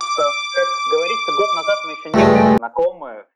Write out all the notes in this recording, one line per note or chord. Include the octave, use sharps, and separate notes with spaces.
D6
C#2 G2 G#3 A3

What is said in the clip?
что, как говорится, год назад мы еще не были знакомы